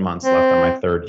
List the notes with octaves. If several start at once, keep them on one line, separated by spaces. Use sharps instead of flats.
C4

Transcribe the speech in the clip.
months left on my third